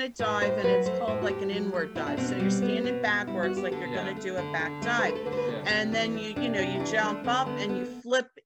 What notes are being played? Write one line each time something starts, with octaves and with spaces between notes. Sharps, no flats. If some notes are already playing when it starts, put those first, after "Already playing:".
A2 B4
A2 C5
F#3 B4
A3 C5
A2 C5
F#4
A2 G4
F#3
A3
B2 E4
D4
B2 C4
C4
G3
B3
B2
B2
G3 E4
F#4
B3
G4
D3 A4
A3
A3
D3
D3
A3
C5
A3 B4
A4
D3 B4
C5
B4
C3 A4
C3 D4
E3
A3
C3 D4
C3
E4
E3 D4
A3 D4
D3 C4
A3 B3
A3 B3